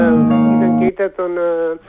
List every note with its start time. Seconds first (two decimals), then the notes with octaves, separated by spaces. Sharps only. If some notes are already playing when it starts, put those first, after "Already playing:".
Already playing: G#2 A#3 D#5 F5 G#5
0.15 D#3
0.30 C#5 F5
0.46 G#2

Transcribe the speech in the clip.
ήταν και ήττα των ε,